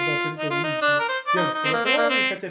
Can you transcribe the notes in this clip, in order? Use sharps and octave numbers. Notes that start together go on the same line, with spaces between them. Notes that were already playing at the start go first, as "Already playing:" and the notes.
Already playing: F4
D#4
F4
D#4
D4
A#4
C5
D5
D#4
D#4
C4
A#3
C4
A#3
C4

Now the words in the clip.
до территории нынешнего Пермского края, и хотя